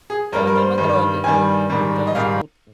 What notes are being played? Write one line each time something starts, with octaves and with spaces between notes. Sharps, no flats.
G#4
G2 G3 A#4
A#4
C5
G2 D#3 G3
G2 D#3 G3 G#5
G#2 D#3 G3
D#5
G#2 D#3 G3 F5